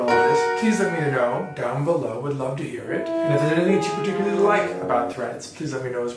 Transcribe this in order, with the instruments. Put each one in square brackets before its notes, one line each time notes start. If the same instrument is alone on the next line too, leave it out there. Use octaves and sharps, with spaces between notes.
[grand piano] F#4 A#4
[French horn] E4
G#4
F3
F#2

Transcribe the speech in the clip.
all of this, please let me know down below. Would love to hear it. And if there's anything that you particularly like about Threads, please let me know as